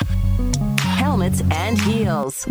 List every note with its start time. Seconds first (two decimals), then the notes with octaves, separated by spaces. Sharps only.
0.09 F#2
0.23 F#2
0.39 F#2 B3
0.53 C#3
0.61 G#3
0.68 C#3
0.84 F#2 F#3
0.98 F#2
1.13 C#3
1.28 F#2
1.43 F#2
1.57 F#2
1.72 F#2 G#3
1.87 C#3
2.02 C#3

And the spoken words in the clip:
Helmets and heels.